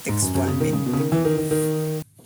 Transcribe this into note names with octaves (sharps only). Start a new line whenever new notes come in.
G#2
F#2
F#2
C#3
D#3
C#3
B2
C#3
D#3
E3
D#3
D#3
D#3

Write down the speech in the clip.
textualmente.